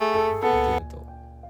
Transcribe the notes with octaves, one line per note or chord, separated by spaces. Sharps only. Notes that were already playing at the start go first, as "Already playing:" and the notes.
Already playing: A3 G#4
A4
B3 A4